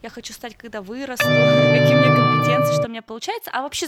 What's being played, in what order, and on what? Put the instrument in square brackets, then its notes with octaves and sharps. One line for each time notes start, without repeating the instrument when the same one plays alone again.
[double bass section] B2 D3 D#3 [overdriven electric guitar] D5